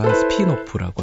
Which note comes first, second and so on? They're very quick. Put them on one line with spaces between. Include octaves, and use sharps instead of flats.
A4 C5 B4 E4